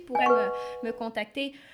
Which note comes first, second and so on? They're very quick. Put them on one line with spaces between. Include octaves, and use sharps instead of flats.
G#5 D#5 F#5 C#6 B4